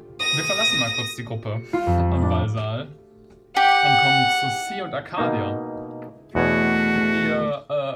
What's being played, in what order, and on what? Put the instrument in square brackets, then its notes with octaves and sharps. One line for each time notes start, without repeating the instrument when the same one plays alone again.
[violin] D#6 A#6
[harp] C#7
F4
F2
D4
[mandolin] G4 [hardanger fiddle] F#5
[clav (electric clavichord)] B2 A#3 D#4
[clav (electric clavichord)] E2 B2 C#5 [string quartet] A3 [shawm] F#4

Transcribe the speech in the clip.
Wir verlassen mal kurz die Gruppe am Ballsaal und kommen zu C und Arcadia. Ihr äh,